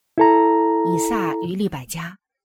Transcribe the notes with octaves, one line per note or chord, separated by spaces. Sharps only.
E4 A4 A#5